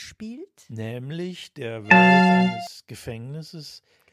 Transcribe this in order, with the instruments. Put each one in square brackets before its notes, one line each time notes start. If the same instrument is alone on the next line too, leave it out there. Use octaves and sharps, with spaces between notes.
[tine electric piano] F#3 [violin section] F5 [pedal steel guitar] A5